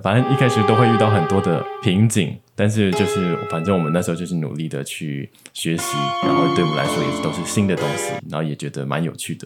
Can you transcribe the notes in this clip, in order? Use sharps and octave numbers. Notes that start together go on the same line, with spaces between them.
G4 G#4
G#4 E5 E6
F4 C6 C#6
D3 F3 C#4
F2 A3 D4
G3 F4 G#4 B4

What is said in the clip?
反正一开始都会遇到很多的瓶颈，但是就是反正我们那时候就是努力的去学习，然后对我们来说也都是新的东西，然后也觉得蛮有趣的。